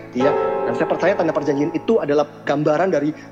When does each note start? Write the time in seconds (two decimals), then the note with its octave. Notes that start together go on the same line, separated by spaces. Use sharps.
0.20 F#3 G4 A4 C5 G#5 E6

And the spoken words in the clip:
Gitu ya. Dan saya percaya tanah perjanjian itu adalah gambaran dari